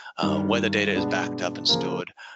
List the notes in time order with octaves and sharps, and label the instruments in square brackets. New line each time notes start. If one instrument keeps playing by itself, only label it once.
[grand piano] G2 D#3 G3
B2 G#3 B3 D4
C#3 F3 A#3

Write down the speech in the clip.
uh, where the data is backed up and stored,